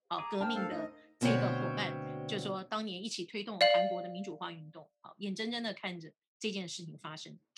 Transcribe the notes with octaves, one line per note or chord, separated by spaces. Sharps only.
G#4 A#5 D6
D4 A#4 C5 G5 A5 F6
A3 A4 F5
D#4 D#5
D2 B2 C4 D#4 C#5 G5
D5 F5 F#7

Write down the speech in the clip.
啊，革命的这个伙伴，就是说当年一起推动韩国的民主化运动，啊，眼睁睁的看着这件事情发生。